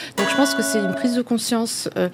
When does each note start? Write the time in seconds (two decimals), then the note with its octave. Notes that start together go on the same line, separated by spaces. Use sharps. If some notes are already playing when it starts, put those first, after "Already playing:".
0.18 C#4 B4 C#5 E5